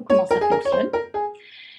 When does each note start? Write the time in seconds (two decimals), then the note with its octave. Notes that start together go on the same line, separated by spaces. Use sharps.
0.10 C#5
0.31 A#4
0.41 G#4
0.51 A#4
0.65 C#5
0.72 C5
0.93 A#4
1.14 G#4